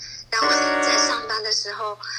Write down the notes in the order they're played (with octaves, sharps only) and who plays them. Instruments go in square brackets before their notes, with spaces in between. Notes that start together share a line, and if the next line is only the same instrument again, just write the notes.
[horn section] D4 D#4 F#4 A#4 C#5